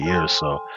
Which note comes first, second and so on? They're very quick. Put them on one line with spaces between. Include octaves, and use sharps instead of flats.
G#5 A4 C6 G5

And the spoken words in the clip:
years. So,